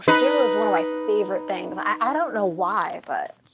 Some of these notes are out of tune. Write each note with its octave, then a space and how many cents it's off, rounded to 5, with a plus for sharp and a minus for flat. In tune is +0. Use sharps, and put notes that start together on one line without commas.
D#4 +0 B4 +0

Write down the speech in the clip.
Scale is one of my favorite things. I, I don't know why, but